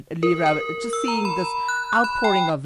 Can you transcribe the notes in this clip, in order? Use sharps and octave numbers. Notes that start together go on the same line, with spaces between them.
A#4
A#4
E6
A#5
B5
F#6
B5
G5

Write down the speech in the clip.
Lira, just seeing this outpouring of